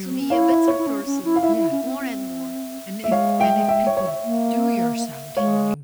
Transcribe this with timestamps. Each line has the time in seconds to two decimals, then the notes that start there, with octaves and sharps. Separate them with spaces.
0.09 C4
0.20 C#4
0.30 E4 C#5 F5
0.49 E5
0.68 C#5
0.78 E4
0.87 C#4
1.06 C#4
1.24 E4
1.36 F5
1.43 E4 E5
1.57 E4
1.71 C#4
1.85 C4
1.99 C4
3.04 A#3 E5
3.12 G#3 C#5 F5
3.40 E5 G5
3.68 E5 G5
3.87 C#5
3.97 C#5
4.06 E5
4.24 A#3
5.37 G#3 C#5 F5